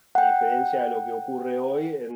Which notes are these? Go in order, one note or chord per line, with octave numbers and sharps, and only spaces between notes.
F#5 G5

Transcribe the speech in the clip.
a diferencia de lo que ocurre hoy, en